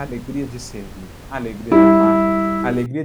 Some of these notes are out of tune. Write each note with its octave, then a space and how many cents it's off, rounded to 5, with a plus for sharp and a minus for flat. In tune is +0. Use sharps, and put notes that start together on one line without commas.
G3 +0 E4 -10